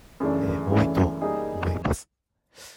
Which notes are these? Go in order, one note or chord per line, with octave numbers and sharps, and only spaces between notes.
F#2 C#3 E3 A3 D4
F#2 C#3 E3 A3 D4
G3 A#3 D#4 G#4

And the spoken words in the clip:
え多いと思います。